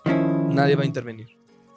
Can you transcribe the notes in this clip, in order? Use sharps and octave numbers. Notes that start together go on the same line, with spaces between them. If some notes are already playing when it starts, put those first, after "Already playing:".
D#3 F3 C#4 E4